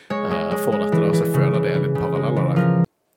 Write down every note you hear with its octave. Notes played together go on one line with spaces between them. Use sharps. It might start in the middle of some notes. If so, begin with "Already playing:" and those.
G#3 C#5
G#3
G#3
G#3
E3
E3
C#3
E3
E3
C#3
G#3
E3
F3 A#4